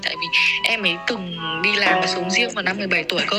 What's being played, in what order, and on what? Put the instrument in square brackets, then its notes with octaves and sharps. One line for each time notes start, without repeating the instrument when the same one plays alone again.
[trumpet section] B5
C#4 D#5 E5
G#4 B4 C#6
[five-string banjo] F#3 [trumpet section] D#4 E4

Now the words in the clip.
tại vì em ấy từng đi làm và sống riêng vào năm 17 tuổi cơ.